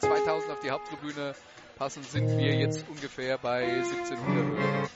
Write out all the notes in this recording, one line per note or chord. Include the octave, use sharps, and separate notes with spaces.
G#4
A#2 D#3 C5
F4
C#3 E3 F#3 G3 D4
C#3 G3 C#4 F4 A4 C5